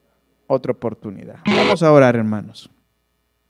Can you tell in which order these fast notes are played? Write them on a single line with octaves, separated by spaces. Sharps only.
G#3 F#4 G#4 B4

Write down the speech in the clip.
otra oportunidad. Vamos a orar, hermanos.